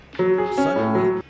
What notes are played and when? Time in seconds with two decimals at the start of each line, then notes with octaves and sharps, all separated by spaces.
0.19 F#3
0.38 G#4
0.58 C#4
0.76 A2
0.95 F#3